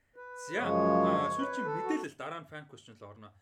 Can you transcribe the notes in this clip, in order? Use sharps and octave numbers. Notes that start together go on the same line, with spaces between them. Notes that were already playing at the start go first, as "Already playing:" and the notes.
B4
F#2 C#3 F3 G#3 C#5
B4
A4
F#4